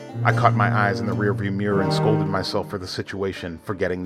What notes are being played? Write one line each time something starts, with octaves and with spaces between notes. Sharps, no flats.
A#2
D#3 G3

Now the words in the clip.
I caught my eyes in the rearview mirror and scolded myself for the situation, forgetting